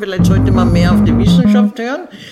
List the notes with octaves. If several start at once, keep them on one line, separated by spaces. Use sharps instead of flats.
A#1 G#2 F3
C4
A#3
F3
G#3
A#3
F3
G#3